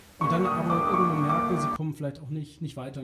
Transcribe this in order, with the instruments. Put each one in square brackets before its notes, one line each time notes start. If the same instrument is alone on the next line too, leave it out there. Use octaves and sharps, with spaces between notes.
[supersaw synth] D3 G3 A#3 D4 G4 [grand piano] C#6
[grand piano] D#6
D6
D6
C#6
D6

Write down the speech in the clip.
und dann aber irgendwo merken, sie kommen vielleicht auch nicht, nicht weiter.